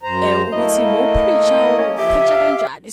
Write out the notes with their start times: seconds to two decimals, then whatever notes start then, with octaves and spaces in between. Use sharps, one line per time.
0.03 F#2 C5 A#5
0.53 A3 A#3 E4 D#5
1.79 C#4
1.98 F3 G4 E5
2.24 F5